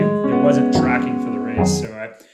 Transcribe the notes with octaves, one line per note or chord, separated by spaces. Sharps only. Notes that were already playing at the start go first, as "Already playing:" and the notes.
Already playing: F2 D#3 F#3 G#3
C#4
B3
F2 D#3 F#3 F#4
F2 D#3 F#3 G#4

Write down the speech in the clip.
and there wasn't tracking for the race. So I,